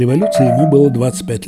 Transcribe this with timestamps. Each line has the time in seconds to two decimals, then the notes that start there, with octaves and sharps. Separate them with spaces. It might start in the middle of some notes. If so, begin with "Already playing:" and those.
0.09 B3
0.22 D5 E5
0.35 F3 D5 E5
0.40 F#5
0.46 D#5 F5
0.59 F3 D#5 F5
0.84 G#3
1.09 F#3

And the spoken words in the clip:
революции ему было 25